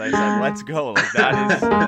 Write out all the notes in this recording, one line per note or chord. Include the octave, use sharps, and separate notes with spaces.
G#3
G#3
A#3
G#3